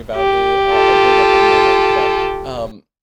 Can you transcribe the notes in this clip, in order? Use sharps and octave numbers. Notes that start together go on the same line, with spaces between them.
G4
F4 A4